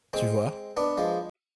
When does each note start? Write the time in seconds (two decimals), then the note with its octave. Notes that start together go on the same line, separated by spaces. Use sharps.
0.13 G#3 C4
0.77 B3 D4
0.97 F3 G#3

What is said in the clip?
tu vois.